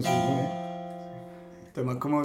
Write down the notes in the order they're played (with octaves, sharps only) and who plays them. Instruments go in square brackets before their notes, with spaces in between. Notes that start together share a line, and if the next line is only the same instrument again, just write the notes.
[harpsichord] F3 E4 F5 G5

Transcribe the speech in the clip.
su... ¿eh? Toma como